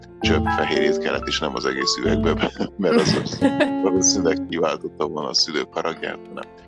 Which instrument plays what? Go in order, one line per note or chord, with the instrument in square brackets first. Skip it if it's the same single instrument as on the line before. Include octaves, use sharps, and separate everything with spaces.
[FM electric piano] E2 G#2 A3 E4 G5
G5 G#5 B5 E6 G#6
A#3 G4 D5
E6
A4 C#6
A1 G2 A3 E5
[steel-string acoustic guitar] C#4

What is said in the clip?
csöpp fehérjét kellett, és nem az egész üvegbe, mert az valószínűleg kiváltotta volna a szülők haragját, hanem